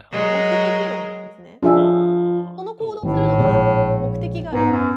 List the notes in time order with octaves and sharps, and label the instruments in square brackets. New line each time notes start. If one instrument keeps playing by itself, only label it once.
[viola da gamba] F#3 G#3 A#4
[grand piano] F3 [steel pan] D4 G#4 E5
[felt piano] A1 D#3 [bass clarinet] A2
[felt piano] A#1 G#3 C#5
[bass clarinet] G#2 [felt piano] B3
[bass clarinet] F#2